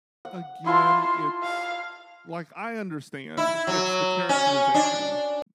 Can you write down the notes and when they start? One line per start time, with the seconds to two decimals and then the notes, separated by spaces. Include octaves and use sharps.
0.25 F#5
0.66 E4 F4 A5 C6
1.43 F5
3.37 E4
3.67 F#3
4.29 C#4
4.74 D4